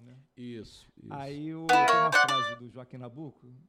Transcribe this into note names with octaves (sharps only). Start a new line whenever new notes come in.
B3 E4
A#3 C#5
C5 D5 F#5
D5